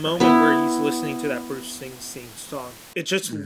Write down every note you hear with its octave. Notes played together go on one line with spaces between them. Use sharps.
B3 E4